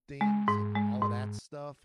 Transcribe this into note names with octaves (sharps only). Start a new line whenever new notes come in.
G#3
G#2
G#3
G#2